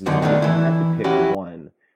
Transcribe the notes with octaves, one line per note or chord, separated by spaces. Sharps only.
F#2 D3 D#3 F#4
D#3 A3 B3 C4 D4
E3 E4
C#4 E4 F#4 G4